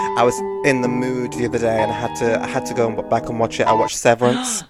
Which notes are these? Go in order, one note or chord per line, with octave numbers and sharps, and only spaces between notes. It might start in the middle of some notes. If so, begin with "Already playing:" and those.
Already playing: G3 A5 B5
G3
D3
D#2
D#3 G#5 A#5
B3
G#3
D#3
D#3 A5 B5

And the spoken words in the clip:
I was in the mood the other day, and I had to. I had to go and back and watch it. I watched Severance.